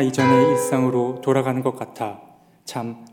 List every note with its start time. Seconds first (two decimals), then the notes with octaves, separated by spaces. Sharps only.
0.18 C4 G#4 B4